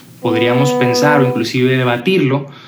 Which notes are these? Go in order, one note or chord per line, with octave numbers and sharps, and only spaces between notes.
B3